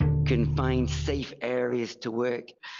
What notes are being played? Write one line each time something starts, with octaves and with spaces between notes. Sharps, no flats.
D#1 D#2 D3